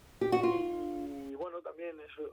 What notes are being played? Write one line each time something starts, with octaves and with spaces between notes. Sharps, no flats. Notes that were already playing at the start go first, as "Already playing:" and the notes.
G4
F#4
F4